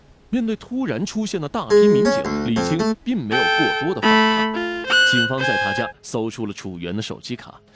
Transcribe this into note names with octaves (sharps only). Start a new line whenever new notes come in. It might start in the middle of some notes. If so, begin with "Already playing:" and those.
G#3
C#4
D2
F2
A3
A4 G5
A3 B5
F4
C5 F#6
C5 G#5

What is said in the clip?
面对突然出现的大批民警，李青并没有过多的反抗。警方在他家搜出了楚原的手机卡，